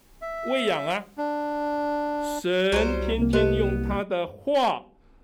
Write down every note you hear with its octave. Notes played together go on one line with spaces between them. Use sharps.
E5
D4
C2 F#3 G3 C5
C3 A#3
B3 G4 D#5 C6